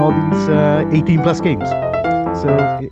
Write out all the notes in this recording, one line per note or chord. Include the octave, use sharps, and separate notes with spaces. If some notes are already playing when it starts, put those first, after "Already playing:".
Already playing: E3 G5
G2
G3
G2
E3
G2
E3 F#5
F2
C3 F5
E5
F2 D#5
E5
E3 F5
F2
C3 E5
F5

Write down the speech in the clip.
all these uh, 18 plus games. So it,